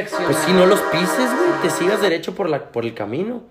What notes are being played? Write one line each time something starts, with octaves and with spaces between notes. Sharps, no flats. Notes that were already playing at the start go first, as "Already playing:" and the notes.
D#4 E4 G4 A#4 C#5 D#5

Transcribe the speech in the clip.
Pues si no los pises, güey, Sí. te sigas derecho por, la, por el camino.